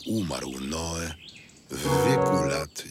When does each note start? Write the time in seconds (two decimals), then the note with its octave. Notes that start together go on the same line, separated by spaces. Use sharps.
1.85 C#3 F#3 C#4 A#4 B4 C#6
2.18 G#4 C#5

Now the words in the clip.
umarł Noe w wieku lat